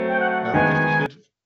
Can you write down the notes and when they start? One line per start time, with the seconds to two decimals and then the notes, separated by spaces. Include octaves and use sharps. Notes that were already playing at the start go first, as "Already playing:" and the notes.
Already playing: F#3 A3 C4
0.09 G5
0.20 F#5
0.32 F#5
0.42 F#5
0.53 D#3 G#3 B3 G#5